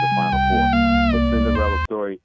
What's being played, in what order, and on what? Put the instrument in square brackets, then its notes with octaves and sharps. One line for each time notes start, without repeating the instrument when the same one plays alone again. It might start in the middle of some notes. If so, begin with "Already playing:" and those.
Already playing: [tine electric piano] C3 [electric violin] G#5
[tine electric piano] G3
[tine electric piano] C2 [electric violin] G5
[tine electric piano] A#3
[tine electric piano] A#3 [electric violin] F5
[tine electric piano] C2
[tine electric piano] C2 [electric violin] D5
[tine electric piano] C2
[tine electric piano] D#2 [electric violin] C5